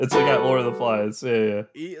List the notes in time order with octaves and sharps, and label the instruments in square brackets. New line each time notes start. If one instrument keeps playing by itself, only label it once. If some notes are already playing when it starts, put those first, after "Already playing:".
[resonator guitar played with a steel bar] G3 F#4 A4 B4